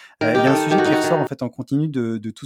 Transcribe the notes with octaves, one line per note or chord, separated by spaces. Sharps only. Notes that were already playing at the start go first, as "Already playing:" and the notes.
D#3 A#4
D#4 G4
A4
D#3
D#3 G4
F#4
D#3 D#4
F#4
D#3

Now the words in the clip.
euh, il y a un sujet qui ressort en fait en continu de, de, tout